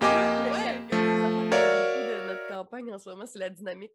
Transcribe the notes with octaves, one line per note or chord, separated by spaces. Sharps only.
F2 A#3 G4 D#5 G#5 D6
F3 A3
F#4 A#4 C#5 D5 E5 F5